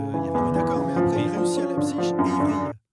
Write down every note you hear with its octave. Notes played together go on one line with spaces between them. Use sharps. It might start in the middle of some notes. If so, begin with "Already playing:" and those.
Already playing: C#3
E3
E2
E3
C#3
F3
D3
F3
C#4
D3
F3
F#2
D3